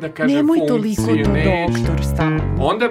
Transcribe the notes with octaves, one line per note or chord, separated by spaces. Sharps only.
A2
C2
A#2
C#2
D#3
F#1